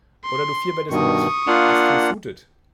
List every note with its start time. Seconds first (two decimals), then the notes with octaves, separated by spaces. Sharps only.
0.24 C6
0.90 G2 B2 D#3 C#6 D#6
1.47 A#3 D4 F4 F#5